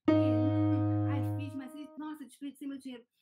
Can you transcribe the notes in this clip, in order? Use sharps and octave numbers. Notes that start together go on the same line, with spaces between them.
G#2 D#4